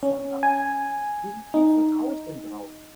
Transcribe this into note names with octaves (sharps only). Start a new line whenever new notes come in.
C#4
G#5
D#4